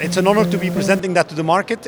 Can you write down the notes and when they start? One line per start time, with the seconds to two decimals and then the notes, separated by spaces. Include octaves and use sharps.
0.03 F3
0.39 F3
0.76 G3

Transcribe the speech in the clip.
It's an honor to be presenting that to the market.